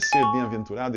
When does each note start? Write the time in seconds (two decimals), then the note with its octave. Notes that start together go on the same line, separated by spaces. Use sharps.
0.02 A6
0.13 G#5
0.23 C#6